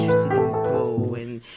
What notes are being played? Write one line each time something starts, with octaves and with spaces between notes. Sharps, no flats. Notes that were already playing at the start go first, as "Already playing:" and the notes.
Already playing: A2 E3
B4
G4
A4
A4
B4
A4
B2